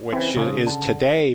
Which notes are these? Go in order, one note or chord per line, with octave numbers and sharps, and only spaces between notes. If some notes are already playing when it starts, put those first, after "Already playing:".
C#3 E3 C4
G#2 C#3 F3
D3 A5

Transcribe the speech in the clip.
which is today.